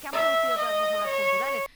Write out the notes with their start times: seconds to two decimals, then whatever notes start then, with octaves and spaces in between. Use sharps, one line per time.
0.12 E5
0.60 D#5
1.08 C#5